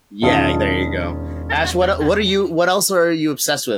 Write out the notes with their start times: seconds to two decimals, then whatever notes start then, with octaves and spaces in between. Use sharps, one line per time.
0.22 E1 D#3 C#4 F4 A5 D#6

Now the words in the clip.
yeah, there you go. Ash, what uh, what are you? What else are you obsessed with?